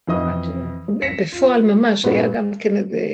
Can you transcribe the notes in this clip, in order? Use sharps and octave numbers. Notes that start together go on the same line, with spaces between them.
F2 E3 D#5 D#6
A#6 B6 C#7 E7
F4
G2 A#2 B3 F#4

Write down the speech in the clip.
בפועל ממש היה גם כן איזה